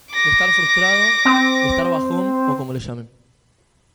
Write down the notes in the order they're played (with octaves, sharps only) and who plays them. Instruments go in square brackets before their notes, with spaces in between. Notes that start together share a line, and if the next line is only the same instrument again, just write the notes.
[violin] D6 A#6
[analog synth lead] C4